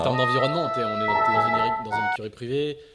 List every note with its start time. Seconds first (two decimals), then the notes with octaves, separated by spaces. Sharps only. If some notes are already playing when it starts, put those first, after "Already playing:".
Already playing: A5
0.13 D#5
0.39 E5
1.08 A#5
1.15 A5
1.34 G#5
1.53 A5
1.91 F#5 A#5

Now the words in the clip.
termes d'environnement, on est dans, dans, une, dans une écurie privée,